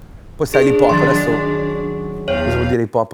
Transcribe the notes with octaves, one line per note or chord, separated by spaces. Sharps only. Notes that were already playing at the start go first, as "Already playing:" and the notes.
D4 G#4
D#3 F#3 G#4 C6 A6
C#4
E2 C#5 F5 G5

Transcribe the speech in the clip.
Poi sai, l'hip hop, adesso, cosa vuol dire hip hop?